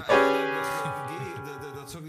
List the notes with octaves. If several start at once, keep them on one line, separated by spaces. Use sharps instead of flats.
C#4 G4 G#4 B4 C#5 D5